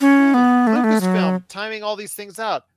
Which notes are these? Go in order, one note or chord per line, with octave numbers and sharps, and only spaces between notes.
C#4
B3
A3
B3
A3
F#3